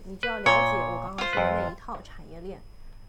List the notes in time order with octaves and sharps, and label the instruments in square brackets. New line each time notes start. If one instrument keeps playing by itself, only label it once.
[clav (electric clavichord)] B4
[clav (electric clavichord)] A#2 [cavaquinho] C#5 C6
[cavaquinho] F4 C5
[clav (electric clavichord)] F2 B4